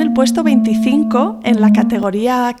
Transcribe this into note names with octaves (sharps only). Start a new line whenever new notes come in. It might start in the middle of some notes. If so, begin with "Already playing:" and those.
Already playing: A#3
A3
A3
G#3
A#3